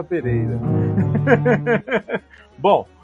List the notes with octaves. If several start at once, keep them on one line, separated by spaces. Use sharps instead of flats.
D2 A#2
G#2 B2 D#3 F#3
D3